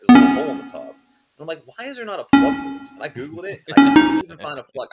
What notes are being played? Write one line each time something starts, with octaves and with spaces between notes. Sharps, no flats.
B3
C#4
C#4
C#4
D#4